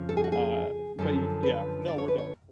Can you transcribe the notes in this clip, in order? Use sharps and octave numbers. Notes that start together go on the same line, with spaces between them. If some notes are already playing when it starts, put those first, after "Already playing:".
Already playing: F2 C#3 F3
A4
G#4
F#4
G#4
F#2 D3 F3 A4
B4
D5
C#5
B4
C#5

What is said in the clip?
uh, but yeah, no, we're done.